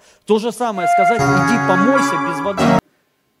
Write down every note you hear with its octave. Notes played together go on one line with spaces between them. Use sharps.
F5
C#3 C#4 F#4 G#4
B5 D6
D#3 F#3 A#3 C#4 E5